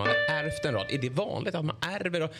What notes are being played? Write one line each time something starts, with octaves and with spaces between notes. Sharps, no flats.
D5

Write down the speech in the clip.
hade ärvt en rad. Är det vanligt att man ärver?